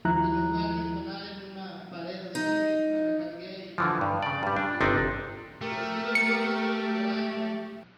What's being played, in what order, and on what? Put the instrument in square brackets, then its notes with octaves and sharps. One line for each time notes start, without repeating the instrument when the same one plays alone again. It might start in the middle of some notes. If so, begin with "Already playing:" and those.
[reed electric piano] D#2 F3 E4 A#5 F#6
[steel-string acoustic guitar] D#4
[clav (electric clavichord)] D3 E3 F3
G2
C#3 D5
G2 G3
D4
G1 C3 D4 D#4
[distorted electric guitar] A3 [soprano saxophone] G4 [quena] A#4
[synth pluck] C#7